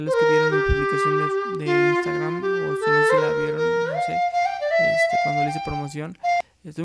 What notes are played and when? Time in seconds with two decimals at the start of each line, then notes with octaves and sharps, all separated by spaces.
0.07 C5
0.13 A#4
0.51 G4
1.65 F4
2.03 F4
2.42 G4
2.80 A4
3.10 C5
3.18 A#4
3.57 A#4
3.94 F5
4.33 F5
4.45 G5
4.61 D5
4.71 E5
5.09 F5
5.47 G5
6.23 F5